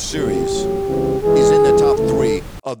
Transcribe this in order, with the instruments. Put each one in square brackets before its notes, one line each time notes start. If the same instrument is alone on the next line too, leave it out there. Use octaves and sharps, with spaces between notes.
[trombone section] F#2 C#3 F3 A3 C4 G4
A1 A2 F#3
C#2 C#3 E3 G#3 C4
G#2 E3 G#3 G#4
G#1 G2 E3
C#2 C#3 E3 A3 A4